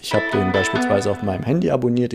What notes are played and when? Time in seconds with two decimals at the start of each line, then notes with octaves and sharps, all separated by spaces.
0.11 E4 A4
0.33 B3
0.54 E4 A4
0.75 B3